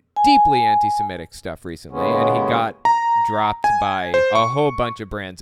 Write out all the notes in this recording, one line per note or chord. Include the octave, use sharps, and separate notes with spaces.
G#5
D#2 A2 C#3 G#3 B3 C#4
A#5
G#5
C5
C#6